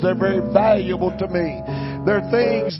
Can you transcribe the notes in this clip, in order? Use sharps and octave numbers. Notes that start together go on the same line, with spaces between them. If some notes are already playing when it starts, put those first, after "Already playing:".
Already playing: B2 A3
C#2 B4 D5
C#2
F#2
F#2
C#3
F#2
G#3 A4 C#5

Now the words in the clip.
They're very valuable to me. They're things